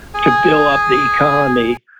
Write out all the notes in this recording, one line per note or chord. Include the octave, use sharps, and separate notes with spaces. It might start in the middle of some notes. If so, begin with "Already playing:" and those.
G#4 G#5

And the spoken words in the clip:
to build up the economy.